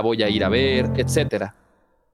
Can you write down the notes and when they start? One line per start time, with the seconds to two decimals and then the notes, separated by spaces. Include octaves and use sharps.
0.24 F1 F2 C3 G3
0.71 A3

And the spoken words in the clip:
voy a ir a ver, etcétera.